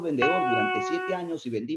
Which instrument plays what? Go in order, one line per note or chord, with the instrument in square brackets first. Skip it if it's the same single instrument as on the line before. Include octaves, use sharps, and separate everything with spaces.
[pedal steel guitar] F#4